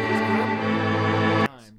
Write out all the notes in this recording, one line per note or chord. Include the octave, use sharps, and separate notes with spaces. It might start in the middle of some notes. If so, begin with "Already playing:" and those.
Already playing: A2 A3 D4 G4
A2 E3 C4 A4